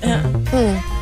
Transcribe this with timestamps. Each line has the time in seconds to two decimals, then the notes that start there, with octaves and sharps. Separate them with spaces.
0.06 F3
0.15 D#3
0.24 C3
0.34 A#2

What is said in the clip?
Ja. Mm.